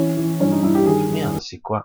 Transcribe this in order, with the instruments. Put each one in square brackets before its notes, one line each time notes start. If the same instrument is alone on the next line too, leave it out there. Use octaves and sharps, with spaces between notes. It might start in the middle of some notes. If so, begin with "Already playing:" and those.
Already playing: [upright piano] E3 C#4
E3
G2 C#4
D#4
G2 E4
G4
D#3 G#4
D#3